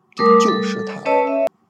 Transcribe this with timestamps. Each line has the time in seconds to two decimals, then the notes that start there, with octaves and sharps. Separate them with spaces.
0.18 G3 A3 A#4 D6 D#6
0.48 A4
1.05 C#4 B4 C#5 D#5 A5 E6
1.27 E5